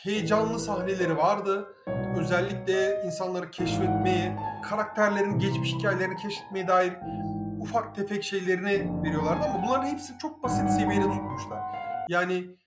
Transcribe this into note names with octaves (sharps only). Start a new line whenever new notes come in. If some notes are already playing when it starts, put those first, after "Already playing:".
A1 A2 E3 B4
A#4
B4
C#5
C5
C2 B2 C#5
D#5
G#1 G#2 E3 F5
F#5
F#5
G#5
A5
G#5
A5
A#5
C2 C3 E3 A#5
C6
B5
A#5
A5
G#5
F5
F#5
F5
G#1 G#2 E3 G5
F#1 F2 D3
A#5
A5
G#5
G5
F#5
G#1 G2 D#3 F#5
F#5
A#5
B5
C6
F#5
F5
F#5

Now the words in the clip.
heyecanlı sahneleri vardı. Özellikle insanları keşfetmeye, karakterlerin geçmiş hikayelerini keşfetmeye dair ufak tefek şeylerini veriyorlardı ama bunların hepsi çok basit seviyede tutmuşlar. Yani